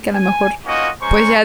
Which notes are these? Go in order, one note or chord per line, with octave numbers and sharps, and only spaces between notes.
G#5
A#3 C#4 D#4 F4 F#4 D#5
G#3 C#4 C5 A#5 C#6